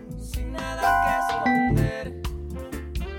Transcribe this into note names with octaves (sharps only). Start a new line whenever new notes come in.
F5 G5 B5 C6 F#6
B3 G5 B6
G1 A2 D3